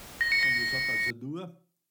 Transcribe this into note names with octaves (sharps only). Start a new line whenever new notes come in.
A#6
C#7
A#6